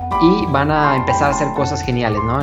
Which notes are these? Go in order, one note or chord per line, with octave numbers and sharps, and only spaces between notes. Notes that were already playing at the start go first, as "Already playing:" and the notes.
Already playing: B3
G3 B5 D6
E4
B5
G3 A5 C6
G5 B5
E4
A5 C6
A4 F#5 A5
A4
D6
C6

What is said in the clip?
y van a empezar a hacer cosas geniales ¿no?